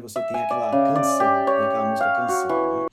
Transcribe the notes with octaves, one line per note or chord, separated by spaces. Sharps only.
E5
G#5
D5
C#3
D5
G4
C#5
F5
F#4
E3